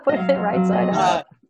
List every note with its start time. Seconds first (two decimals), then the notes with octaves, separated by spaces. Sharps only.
0.09 D#5
0.16 F#3 F5
0.34 F2
0.53 F#3
0.72 F2 D#5
0.91 D#3